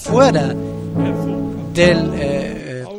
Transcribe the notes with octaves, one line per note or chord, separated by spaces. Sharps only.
G#2 E3 A3 C#4
G#2 E3 A3 C#4
D#2 D#3 F#3 A3